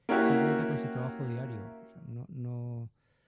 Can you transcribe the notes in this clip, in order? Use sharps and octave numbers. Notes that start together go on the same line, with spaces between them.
A#3 C#4 E4 F#4 G4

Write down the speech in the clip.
simplemente con su trabajo diario. no, no,